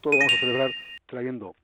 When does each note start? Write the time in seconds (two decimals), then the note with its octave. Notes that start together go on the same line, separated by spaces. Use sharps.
0.12 D#7
0.21 A#6
0.29 F7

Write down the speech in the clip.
todo vamos a celebrar trayendo